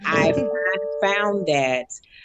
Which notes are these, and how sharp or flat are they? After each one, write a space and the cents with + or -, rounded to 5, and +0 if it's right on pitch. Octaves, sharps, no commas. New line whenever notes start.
A4 +25 D5 +0